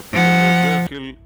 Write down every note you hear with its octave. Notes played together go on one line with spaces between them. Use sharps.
F3 F#5